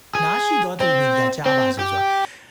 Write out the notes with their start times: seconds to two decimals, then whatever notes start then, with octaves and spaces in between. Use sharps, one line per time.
0.15 G#4
0.81 C4
1.46 C4
1.79 G4